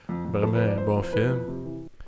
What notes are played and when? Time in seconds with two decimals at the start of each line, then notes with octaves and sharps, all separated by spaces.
0.09 F2
0.25 F2
0.43 F2 A4
0.55 B4
0.60 F2
0.67 D5
0.78 F2 C5
0.95 F2
1.02 C5
1.12 E3 B4
1.30 F2
1.48 C3
1.64 E3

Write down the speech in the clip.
Vraiment un bon film.